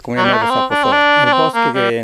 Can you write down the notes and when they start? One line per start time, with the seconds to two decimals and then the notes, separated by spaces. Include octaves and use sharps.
0.17 F#3
0.25 G3
0.33 A3
0.42 A#3
0.50 C4
0.71 D4
0.83 C4
0.92 D4
1.25 D4
1.33 C4
1.54 A#3
1.75 G3